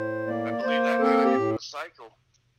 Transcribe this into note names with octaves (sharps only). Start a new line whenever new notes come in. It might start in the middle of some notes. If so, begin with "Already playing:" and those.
Already playing: A2 C5
A#3 D5
A#3 C5
C4 A4
G4
A2